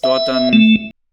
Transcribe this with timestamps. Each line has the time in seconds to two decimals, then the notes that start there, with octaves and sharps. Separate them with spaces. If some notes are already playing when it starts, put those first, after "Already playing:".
0.03 E5
0.53 A3